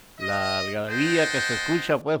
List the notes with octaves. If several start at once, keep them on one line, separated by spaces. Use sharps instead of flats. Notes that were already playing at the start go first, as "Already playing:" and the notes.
D#5
C5 D#5 F#5 G5 A5